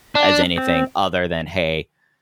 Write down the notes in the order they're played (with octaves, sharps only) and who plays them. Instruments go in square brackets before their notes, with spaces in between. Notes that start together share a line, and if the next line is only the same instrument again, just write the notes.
[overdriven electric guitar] D4
[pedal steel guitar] C4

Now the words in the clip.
as anything other than, hey,